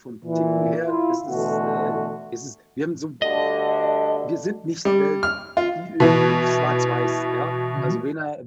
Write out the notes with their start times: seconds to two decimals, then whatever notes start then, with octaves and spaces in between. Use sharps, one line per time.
0.24 A#2 E3
0.85 E4 F4
1.27 B2 D3 E3 A3 F#4
3.22 D2 G2 D3 D#5
4.85 G3
5.23 F6
5.57 F4
6.00 B2 E3